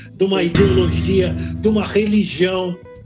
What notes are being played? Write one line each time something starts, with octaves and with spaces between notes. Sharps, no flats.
E2 G#2 D#3